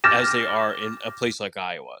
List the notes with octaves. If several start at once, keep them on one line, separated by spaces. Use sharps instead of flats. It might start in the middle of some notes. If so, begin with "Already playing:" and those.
D6 F6 G6 A6 A#6 E7